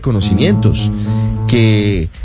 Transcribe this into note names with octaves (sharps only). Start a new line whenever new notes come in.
G#2
A2
G#2
A2
A2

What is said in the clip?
conocimientos, que